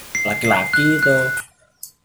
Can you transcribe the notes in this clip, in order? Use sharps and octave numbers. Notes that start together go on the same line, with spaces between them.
C7
C7
F#6
F#6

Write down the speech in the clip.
laki-laki atau?